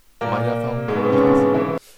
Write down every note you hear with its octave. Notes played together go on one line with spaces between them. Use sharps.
A#2 A#3
G#2 G#3
B2 B3
C3 C4
C#3 C#4
D3 D4
E3 E4